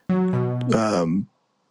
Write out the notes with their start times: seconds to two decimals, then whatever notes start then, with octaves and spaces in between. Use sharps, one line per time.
0.09 F#3
0.33 B2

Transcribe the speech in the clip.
um,